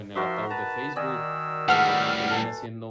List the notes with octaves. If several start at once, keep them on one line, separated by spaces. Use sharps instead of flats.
F3 D#4 F#4 A#4 E5 C6
B4 A5 A#5
D#3 D5 D#5 G#5 E6
A2 G3 B4 F#5 A5 F6
A4 G#5